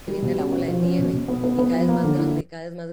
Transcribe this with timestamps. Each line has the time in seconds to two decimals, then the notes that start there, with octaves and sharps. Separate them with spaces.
0.08 G3
0.22 B2
0.38 C#4
0.53 F#4
0.68 F3
0.83 C#4
0.99 B2
1.13 B2
1.28 B3
1.44 B3
1.59 B3
1.74 F3
1.88 A#3
2.03 D3
2.19 E4